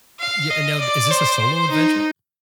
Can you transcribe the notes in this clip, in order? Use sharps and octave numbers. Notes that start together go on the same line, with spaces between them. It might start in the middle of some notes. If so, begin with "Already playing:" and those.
F5
D#5
D5
C5
D#4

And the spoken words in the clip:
Yeah. And now, is this a solo adventure?